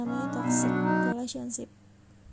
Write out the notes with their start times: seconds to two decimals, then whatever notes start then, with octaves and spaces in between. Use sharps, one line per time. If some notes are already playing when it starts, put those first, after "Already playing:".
0.05 B1 C#4
0.25 B1 D4
0.36 E4
0.44 B2 D#4
0.55 C#4
0.63 F#3 D4
0.83 B1 D#4